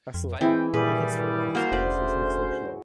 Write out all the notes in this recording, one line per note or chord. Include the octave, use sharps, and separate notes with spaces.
F2
E3 G#3 C4 E4 G5
G2 A#2 D#3 G3 G#4 B4
A#3 F#4 A#4 C5
F1 D2 C#4 B4 C5 D5